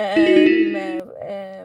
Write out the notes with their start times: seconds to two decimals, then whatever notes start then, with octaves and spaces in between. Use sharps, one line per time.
0.16 E4
0.26 F#4
0.36 D#4
0.46 E4